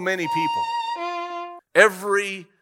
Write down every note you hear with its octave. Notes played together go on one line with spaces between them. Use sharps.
A#5
F4